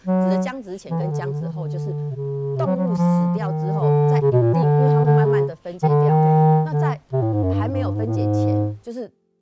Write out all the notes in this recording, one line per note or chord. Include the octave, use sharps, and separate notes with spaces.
F#3
E3
D#3
D3
C#3
D3
E3
D#3
D3
C3
C#3
C3
F#3
F#3
F3
F3
D#3
D3
C#3
B2
A#2
E3
D3
D3
C#3
D#3
D3
D#3
D3
C3
A2
G#2
F#2
G2
G#2
G2
G#2
A2
G#2